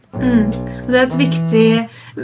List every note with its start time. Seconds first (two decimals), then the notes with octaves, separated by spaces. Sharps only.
0.13 B1
1.10 E3